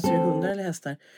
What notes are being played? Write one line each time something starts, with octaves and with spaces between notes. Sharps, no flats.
D3 A3 C4 A4